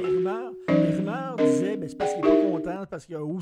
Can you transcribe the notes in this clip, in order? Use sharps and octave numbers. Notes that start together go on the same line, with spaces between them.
F#4
E3 F#3 C#4 D#4 C5 D5
C4 D4 A#4 D#5
G#4 D5 F#5 G5
D#4 E4 G4 A#4 E5